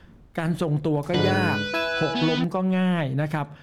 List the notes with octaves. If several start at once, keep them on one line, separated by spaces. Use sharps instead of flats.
G#2 D3 B4
E4 G#5 E6
B3